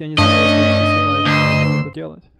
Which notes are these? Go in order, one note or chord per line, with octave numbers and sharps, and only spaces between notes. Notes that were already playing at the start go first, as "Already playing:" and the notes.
G2 A3 C#4 D4 D#5
D2 C6 E6